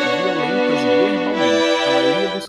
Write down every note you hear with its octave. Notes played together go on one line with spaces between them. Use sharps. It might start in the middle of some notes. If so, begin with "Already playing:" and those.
Already playing: B3 D4 F#4 C#5 F#5
B3 D4 F#4
E4 B4 D5 G5